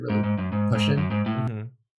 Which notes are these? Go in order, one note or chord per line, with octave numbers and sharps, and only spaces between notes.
G#2
G#2
F#2
G#2
G#2
F#2
G#2
A2